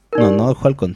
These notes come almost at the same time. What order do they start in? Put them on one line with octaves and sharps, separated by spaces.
A#4 D#4 D5 G4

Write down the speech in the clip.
No, no Ojo Halcón.